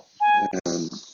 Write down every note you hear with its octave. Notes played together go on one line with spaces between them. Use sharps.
G#5